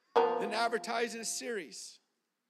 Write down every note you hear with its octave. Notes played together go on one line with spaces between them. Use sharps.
F3 B3 A#4